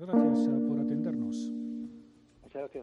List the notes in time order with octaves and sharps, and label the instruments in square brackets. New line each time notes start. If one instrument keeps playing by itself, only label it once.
[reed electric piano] A#3 D4